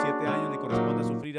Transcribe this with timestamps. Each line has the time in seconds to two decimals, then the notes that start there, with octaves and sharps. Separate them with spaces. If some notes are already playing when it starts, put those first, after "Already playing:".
Already playing: G#3 A#3 C#4 D4 F#4
0.26 G#3 C#4 F#4
0.70 A#2 F#3 A#3 D#4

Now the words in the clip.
siete años le corresponde a sufrir